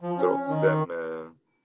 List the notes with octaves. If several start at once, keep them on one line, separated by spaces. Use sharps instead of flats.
F3
C#4
C#4
D#3